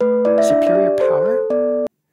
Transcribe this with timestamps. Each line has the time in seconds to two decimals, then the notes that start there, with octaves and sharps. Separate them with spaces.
0.01 A3 B4
0.25 E4 D5
0.38 E5
0.50 D4 E5
0.67 D5
0.75 G4
1.01 A4 C5
1.26 A4
1.50 B3 D5